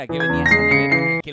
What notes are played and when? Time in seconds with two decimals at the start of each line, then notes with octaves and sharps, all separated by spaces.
0.09 E3
0.20 G#6
0.29 E2
0.46 A#6
0.51 G#3 C7
0.71 C#3 C#7
0.92 E3 C7